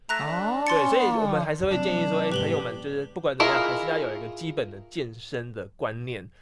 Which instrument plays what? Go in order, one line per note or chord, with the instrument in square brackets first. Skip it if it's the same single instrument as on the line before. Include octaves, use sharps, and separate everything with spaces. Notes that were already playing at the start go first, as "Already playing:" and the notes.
[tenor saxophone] A3 [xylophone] A#5 F#6 A#6
[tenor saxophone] D4
[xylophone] C6 A6 C#7
[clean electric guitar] F#2 C3 [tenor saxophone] D4
[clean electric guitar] F2 G#2 B3 [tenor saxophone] G4 [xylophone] B4 F#7 G7
[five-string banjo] E4 F4 G#4 A#4 D#5